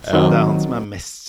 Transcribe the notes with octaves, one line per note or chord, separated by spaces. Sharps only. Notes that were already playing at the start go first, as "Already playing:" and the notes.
D#3 F#3 C4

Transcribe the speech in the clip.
Ja. Det er han som er mest